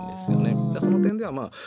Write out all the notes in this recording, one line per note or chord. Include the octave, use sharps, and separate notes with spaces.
C3 D#3 G#3
G3 A#3 D4 F4